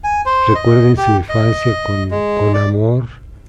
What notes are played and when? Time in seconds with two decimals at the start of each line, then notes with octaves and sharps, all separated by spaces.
0.04 G#5
0.26 C5
0.55 D#5
0.97 G4
1.29 D#5
2.11 G#3
2.54 D5